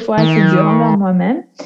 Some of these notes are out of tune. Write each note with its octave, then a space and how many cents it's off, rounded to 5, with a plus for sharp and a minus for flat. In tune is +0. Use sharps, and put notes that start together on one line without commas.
D#3 +40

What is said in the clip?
fois assez dure envers moi-même,